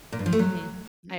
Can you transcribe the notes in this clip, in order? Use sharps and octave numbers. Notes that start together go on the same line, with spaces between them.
A#2
G2
F3
A3
F#3